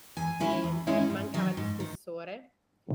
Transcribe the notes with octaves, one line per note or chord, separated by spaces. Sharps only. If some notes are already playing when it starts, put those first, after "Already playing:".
E2 G#5
D#3 G#3 C#4 E4
E2
D#3 G#3 C#4 E4
G#2
D#3 F#3
G#2
D#3